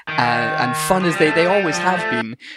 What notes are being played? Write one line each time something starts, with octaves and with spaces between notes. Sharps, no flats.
D#3
F3
G3
A3
A3
G3
F3
A3